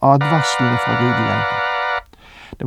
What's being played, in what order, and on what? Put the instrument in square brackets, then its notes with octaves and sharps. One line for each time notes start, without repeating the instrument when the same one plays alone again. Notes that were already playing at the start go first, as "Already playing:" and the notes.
[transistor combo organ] B4 D5 F5 F#5 A#5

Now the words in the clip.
advarslene fra Gud lenge. Det